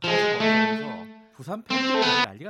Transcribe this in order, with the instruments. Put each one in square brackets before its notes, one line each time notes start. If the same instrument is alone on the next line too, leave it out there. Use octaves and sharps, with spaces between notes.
[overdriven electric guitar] F3
G#3
A3
C4
A3
B3